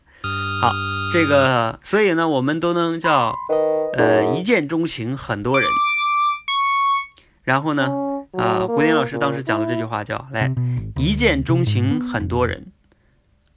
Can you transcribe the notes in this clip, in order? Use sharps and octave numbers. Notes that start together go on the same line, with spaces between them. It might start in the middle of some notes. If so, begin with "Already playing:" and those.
G2 D#6 F6
B5 C6
D#3 B4 D#5
F#2 D#4 G#4
D6
C#6
C#4
F#3
A#3
A#2
E4
C3
B2
G#1
D2
C3
G#2
B3
F1